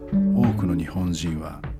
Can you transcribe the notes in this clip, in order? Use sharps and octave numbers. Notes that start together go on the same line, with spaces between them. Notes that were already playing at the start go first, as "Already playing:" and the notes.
G3
G#2
C#4